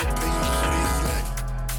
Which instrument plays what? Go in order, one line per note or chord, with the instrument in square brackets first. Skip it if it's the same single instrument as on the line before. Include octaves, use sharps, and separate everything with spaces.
[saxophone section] F#2 [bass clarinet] C#3 [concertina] B3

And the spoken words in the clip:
of payment. Shorty is slack.